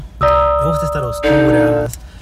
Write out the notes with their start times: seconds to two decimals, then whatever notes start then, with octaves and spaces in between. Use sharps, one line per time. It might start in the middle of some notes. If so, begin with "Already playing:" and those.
0.21 C2 D5 A#5 D#6 E6
1.24 D3 D#4